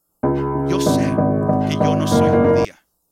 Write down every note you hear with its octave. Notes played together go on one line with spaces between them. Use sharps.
C#2 G#3
C#3
G#1
G#1
G#1
G#1
F#1 A#3
A#3
A#3